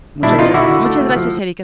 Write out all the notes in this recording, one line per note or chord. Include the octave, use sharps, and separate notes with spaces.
B2 D4 E4
A#3 D#4 F4
D3 E4 F#4
D3
A3
A3
F3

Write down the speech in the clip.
Muchas gracias. Muchas gracias, Erika.